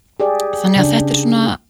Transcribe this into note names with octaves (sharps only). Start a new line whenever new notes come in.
G4 G#4 D5
C#3 D4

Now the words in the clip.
þannig að þetta er svona